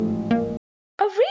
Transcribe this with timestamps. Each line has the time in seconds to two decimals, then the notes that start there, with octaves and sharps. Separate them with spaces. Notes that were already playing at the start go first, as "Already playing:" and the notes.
Already playing: A1 G#2 F3 A3
0.31 A#3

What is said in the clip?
Oh,